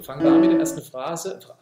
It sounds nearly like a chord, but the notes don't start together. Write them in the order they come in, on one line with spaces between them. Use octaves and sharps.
E3 C#4 D4 E4